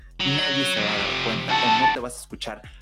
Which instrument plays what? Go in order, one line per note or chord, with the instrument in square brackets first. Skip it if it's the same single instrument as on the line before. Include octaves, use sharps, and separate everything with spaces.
[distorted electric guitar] F#3
F2 C3
[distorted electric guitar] F#4 A4 [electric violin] A5